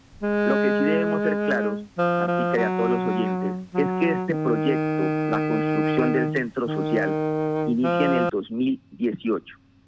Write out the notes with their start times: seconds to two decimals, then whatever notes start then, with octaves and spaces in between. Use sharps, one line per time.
0.22 G#3
1.98 F3
2.28 F3
2.57 F#3
3.74 F#3
4.32 D#3
6.67 D#3
7.84 F3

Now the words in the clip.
lo que sí debemos ser claros, Martica y a todos los oyentes, es que este proyecto, la construcción del centro social, inicia en el 2018.